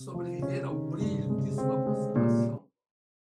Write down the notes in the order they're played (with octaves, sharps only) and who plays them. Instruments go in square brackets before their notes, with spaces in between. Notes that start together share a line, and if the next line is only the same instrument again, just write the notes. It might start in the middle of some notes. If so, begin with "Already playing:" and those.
Already playing: [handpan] C3
[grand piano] F3
[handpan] C#3
[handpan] C3 [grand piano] C#4
[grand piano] D#3
[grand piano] G2 [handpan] C#3
[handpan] C3
[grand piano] G#3
[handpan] C#3
[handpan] D3 [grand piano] C4
[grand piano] G#3
[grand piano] A#2 [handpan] G3